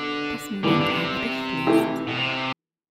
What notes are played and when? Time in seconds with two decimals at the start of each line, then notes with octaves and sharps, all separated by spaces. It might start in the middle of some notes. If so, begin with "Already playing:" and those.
Already playing: B2 D3
0.64 G2 D3 E3 G3 B3
0.81 D3
0.89 C3
1.67 E3 A3 E4 G4
2.07 B2
2.17 C3